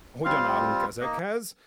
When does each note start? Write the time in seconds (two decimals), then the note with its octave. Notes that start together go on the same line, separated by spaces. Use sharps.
0.25 G3 C4 F4 F5
1.01 A#3 D#4 D#5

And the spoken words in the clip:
Hogyan állunk ezekhez?